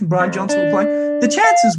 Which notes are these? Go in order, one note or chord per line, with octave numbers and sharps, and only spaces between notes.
F2
D4
F5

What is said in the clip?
and Brian Johnson were playing, the chances